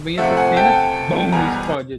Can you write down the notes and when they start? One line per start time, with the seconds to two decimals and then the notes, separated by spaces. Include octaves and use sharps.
0.18 C3 F3 A3 E5 F#5
0.37 F#5 G#5
0.56 G5 A5
1.32 E2 B2 G3 B3 G#5 A#5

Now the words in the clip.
vem essas cenas, bum, explode